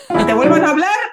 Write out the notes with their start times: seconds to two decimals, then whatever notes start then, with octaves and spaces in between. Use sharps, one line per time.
0.10 F4
0.14 E2 E4
0.44 C3 D#3 F#3 D4